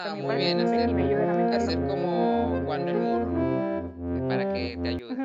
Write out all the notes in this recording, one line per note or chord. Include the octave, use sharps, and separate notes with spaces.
C#3
F3
A#3
F2
C#3
F3
A#3
F2
C#3
F3
A#3
F2
C#3 C5
F3
A#3 G#4
F2 F4
C3 E4
G3
F2
F2
C3
G3
F2
F2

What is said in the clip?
Ah, también muy bien, participen y hacer- me ayuden a meterlo. Hacer como cuando el muro, ¿no? Eh, Para que te ayude.